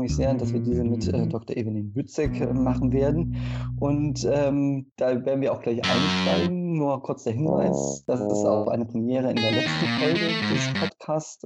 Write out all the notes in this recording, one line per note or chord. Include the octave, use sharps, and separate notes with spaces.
D2
B2
A#2
E2
A2
F#2
E3
B1 B2
F#2
C#2
G#2
G#4
D#4
D#2
A#2
C3
G#3
A3
G#2
C3
G2